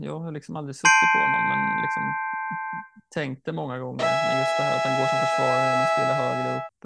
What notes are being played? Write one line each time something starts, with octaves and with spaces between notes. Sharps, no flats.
A5 C6 G6 C7 D7
E5 G#5